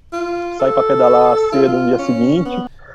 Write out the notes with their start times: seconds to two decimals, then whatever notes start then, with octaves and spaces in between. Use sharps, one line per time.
0.13 F4
0.60 A4
1.52 F4
1.99 C#4
2.37 C#4
2.45 B3